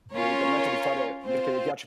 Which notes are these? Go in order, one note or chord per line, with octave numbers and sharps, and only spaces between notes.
C#4 F4 A#4 C#5
C4 F4 C5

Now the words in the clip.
Mi permetto di fare, perché mi piace